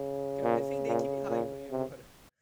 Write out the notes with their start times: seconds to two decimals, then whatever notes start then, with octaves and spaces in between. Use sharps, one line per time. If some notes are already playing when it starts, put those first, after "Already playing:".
Already playing: C#3
0.44 A#2
0.87 A#2
1.29 A#2
1.71 C3